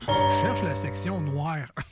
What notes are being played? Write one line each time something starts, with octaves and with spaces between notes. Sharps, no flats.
G2 C#5 A#5 G7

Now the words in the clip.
cherche la section noire.